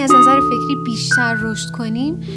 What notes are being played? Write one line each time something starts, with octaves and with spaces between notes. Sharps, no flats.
D4 F#4 D#6
F#6 G6